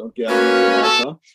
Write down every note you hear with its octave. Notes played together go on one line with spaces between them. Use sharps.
A#3 C#4 F#4 B4
A4